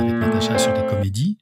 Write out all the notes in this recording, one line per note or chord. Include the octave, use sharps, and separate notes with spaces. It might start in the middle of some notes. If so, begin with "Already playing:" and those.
Already playing: A#2
A3
C4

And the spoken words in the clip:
avec Natacha, sur des comédies,